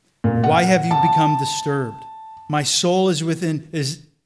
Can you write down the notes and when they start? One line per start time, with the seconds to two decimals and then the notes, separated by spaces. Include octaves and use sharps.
0.24 A#2
0.44 F#5
0.91 A5